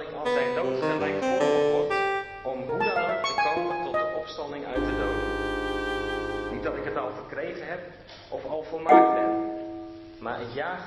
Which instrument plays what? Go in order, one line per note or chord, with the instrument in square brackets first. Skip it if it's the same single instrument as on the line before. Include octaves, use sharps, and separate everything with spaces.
[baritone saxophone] B3
C3
D#3
G2
C4
D3
G4
[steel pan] A#4
A5
F5
E5
C#6
G#5
F4
G#5
D#5
[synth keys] G#1 D4 F4 [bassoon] G#2 [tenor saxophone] G4
[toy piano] E4 G#4 D#5 F#5